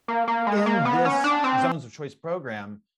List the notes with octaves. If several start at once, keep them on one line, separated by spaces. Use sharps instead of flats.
A#3
A#3
G#3
A#3
B3
C#4
D4
C4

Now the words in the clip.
in this zones of choice program